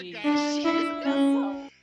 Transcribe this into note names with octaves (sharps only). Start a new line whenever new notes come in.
D4
E4
C#4